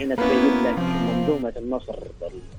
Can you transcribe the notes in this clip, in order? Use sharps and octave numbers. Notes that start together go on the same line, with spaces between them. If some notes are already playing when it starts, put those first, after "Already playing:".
A#3 B3 C#4 E4 B4
C3 F3 C4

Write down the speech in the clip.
هنا تبين لك منظومة النصر